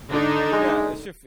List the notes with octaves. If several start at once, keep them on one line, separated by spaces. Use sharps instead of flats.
D3 D4 D#4
G#3